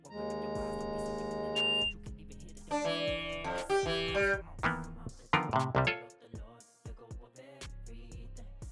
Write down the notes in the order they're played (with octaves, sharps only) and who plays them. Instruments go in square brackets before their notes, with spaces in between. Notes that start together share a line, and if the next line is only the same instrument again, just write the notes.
[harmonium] D#2 G#3 A#5
[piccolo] F7
[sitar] D4
E3
F2
G4
E3
G3
[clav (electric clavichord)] D#3 E3 A#3 B3
D3 D#3 F3 B3 F4 A#4
A2 C3
C2 C3 G3
F4 A4 C#5